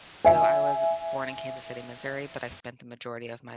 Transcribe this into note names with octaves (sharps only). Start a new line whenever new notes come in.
E5 G#5